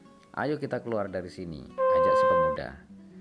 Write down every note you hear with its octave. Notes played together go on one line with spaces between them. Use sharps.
C5